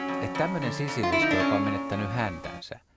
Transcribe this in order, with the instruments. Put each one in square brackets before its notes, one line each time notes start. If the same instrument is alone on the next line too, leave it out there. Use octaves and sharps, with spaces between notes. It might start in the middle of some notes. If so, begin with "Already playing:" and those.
Already playing: [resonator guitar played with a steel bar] F#3 C#4
F2
F2
D3
F2
F4
D3 E4
D#4
D4
A#2 C#4
A#2
F3
A#2
F3